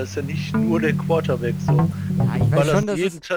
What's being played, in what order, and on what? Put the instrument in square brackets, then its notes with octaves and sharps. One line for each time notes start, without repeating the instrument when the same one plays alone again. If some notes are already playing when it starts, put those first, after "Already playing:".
Already playing: [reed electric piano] G2
D3 F#3
[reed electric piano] G2 [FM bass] A3
[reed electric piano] D3 F#3
G2
D3 F#3
[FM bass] D3
[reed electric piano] G2 [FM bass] E3
[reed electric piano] D3 F#3
[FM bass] B2
[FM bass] A2 [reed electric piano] D3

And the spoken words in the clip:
Ist ja nicht nur der Quarterback so. Ja, ich weiß schon, dass jeden,